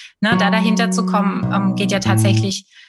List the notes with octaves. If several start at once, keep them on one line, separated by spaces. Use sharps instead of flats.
F#3
B1
A2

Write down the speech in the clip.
ne, da dahinter zu kommen, ähm, geht ja tatsächlich